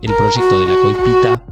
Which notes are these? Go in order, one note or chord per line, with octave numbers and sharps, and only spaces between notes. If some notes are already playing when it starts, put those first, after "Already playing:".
A#4
F#4
F#4
F#4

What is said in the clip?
el proyecto de la Coipita,